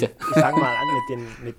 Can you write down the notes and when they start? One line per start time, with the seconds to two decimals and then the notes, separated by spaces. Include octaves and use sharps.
0.22 D#6
0.32 D#5
0.43 F#5
0.53 B5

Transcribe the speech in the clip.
den, ich fang mal an mit den, mit